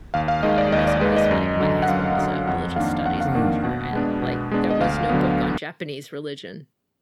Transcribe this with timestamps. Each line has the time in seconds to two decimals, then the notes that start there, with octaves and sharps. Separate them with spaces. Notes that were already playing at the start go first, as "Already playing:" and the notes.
0.14 D#2 F5
0.28 F5
0.43 D#3 G#3 D#5
0.58 D5
0.72 D#2 D#5
0.87 D5
1.01 G#3 B4
1.06 D#3
1.16 D#5
1.31 F#2
1.60 D3 F#3
1.82 F#5
1.88 F#2 F5
2.18 D3 F#3 D#5
2.47 F2 F#5
2.76 D#3 A#3 D4 F5
3.05 F2 F#5
3.21 F5
3.35 D#3 A#3 D4
3.64 B2 F#5
3.93 G#3 B3 D4
4.22 B2
4.51 G#3 B3 D4
4.70 D#5
4.80 D2 F5
5.09 D3 F#3 B3